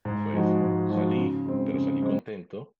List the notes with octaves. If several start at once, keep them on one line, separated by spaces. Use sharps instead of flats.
G#2
F3 G#3 D#4 F#4
G#2
F3 G#3 D#4 F#4
C#3
G#3 C4
C#3
G#3 C4